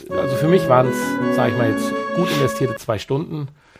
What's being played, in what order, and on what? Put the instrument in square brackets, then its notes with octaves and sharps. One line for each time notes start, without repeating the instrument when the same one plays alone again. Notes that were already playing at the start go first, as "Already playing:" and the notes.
[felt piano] F#2 [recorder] C#5
[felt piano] G#3
E3
G#3
[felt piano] B2 [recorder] B4
[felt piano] C#4
[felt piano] B2 [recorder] C#5
[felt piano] A3
C#4
A3
A3